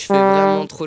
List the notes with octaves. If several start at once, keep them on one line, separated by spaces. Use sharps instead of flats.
G3